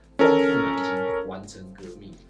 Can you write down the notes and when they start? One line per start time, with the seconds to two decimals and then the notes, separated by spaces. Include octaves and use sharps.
0.19 C#4 A4 A#4